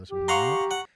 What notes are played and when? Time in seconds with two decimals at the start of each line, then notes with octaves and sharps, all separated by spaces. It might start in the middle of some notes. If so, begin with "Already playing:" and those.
0.11 G4
0.28 F5 F#5 A#5 C6 C#6
0.71 F#5